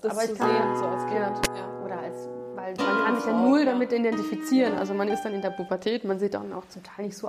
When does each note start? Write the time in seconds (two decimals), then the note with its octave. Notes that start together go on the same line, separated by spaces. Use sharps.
0.41 B2 G#4
2.78 B3 C#4 D4 F4 A#4 B4
4.12 D#4
4.66 D4
5.10 G5